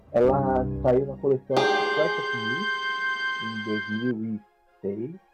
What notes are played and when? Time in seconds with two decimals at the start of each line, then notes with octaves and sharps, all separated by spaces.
0.24 C2 G2
1.57 G4 G#4 C6 G6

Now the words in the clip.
Ela saiu na coleção Strike of News em 2006,